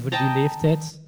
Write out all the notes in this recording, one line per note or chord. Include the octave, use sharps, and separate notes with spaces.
D#5 G5 A5 A#5